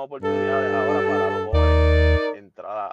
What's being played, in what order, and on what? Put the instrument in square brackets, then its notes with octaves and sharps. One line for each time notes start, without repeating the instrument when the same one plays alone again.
[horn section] G2 A4
[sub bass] D#2 [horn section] D#4 A#4 D5